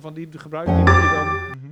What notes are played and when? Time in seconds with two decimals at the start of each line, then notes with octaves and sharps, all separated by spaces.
0.66 F2 C#4 F#5
0.87 G4 D6 A6